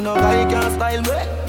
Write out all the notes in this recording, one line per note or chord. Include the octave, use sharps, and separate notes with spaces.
F#2 F#4 F#5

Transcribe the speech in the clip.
no guy can style me.